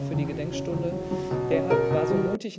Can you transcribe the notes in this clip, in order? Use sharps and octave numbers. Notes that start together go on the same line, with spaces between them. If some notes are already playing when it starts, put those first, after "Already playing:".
Already playing: C#3
E2
B2
C#4
E2
F#3
F#3
B2
C#4
B2 A#4
B2
G3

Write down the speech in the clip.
für die Gedenkstunde, der war so mutig